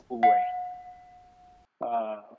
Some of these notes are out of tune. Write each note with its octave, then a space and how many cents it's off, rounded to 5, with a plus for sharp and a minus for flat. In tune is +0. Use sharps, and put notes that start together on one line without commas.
F#5 -40